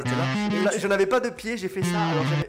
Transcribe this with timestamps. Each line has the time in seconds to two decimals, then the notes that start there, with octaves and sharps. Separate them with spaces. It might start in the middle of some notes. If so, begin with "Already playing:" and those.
0.05 B2
0.20 C3
0.34 G#3
0.50 G#3
1.83 F3
1.98 E3
2.12 D3
2.20 C3
2.27 D3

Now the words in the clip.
T'étais là. Et Là, tu- Je n'avais pas de pied, j'ai fait ça, alors